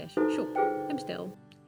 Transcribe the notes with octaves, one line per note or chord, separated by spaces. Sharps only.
D#4 E4 F#4 A4 B4 C5
F4 G#4 B4 C5 G5